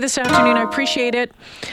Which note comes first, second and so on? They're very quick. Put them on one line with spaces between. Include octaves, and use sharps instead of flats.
B4 D#4 F4